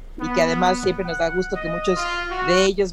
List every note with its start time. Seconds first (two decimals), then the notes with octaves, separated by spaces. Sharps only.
0.21 B3
1.04 F#5
1.55 D#5
1.94 F4
2.30 F#4